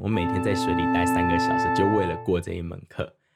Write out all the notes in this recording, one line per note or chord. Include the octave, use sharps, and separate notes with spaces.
A#2 C4 A4 A5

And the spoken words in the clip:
我每天在水里待三个小时，就为了过这一门课。